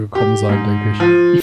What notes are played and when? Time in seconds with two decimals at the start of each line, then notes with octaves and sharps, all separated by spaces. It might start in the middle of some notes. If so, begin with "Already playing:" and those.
0.15 G4
0.49 G#2
1.00 F3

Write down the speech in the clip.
gekommen sein, denke ich. Ich